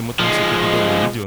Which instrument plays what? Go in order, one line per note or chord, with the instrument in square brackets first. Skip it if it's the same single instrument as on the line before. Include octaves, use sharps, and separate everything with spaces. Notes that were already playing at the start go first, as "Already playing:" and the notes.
[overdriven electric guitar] F3 G#3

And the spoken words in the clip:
мы там всякие бредовые видео,